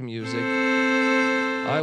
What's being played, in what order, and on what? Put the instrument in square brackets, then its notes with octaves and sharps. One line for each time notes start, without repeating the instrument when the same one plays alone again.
[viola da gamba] C4 A4 C5